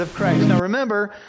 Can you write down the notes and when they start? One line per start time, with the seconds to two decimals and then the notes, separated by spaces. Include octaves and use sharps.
0.14 C3 E3 G#3 C4 D#4